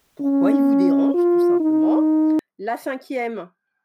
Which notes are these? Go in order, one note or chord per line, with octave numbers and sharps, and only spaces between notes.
C#4
F4
D#4